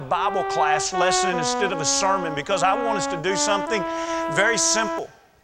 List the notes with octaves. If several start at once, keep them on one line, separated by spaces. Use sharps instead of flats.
G4
F#4
B3
C#4
C#4
D4
E4
E4